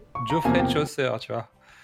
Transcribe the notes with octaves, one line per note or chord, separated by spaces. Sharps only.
C#6
A#5
E2 C3 F3 A#3 G#5
G5